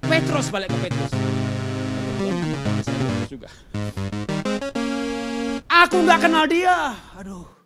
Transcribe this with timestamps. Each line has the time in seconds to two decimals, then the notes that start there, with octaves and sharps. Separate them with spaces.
0.03 C3 D#3
0.69 A#2 C#3
0.91 A#2 C#3
1.12 G#2 C3
2.19 G3
2.31 F3
2.42 D#3
2.54 C#3
2.65 G#2 C3
2.87 A#2 C#3
3.00 C3
3.09 G2 A#2
3.74 G#2
3.97 G2
4.12 G#2
4.29 D#3 G3
4.45 G#3 C4
4.61 C#4
4.76 A#3 C#4
5.93 G#3 C4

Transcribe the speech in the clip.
Petrus balik ke Petrus. Kebetulan nama baptis saya Petrus juga. Aku nggak kenal dia. Aduh